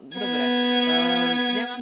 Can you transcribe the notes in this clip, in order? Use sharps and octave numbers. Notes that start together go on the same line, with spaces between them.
B3 G#6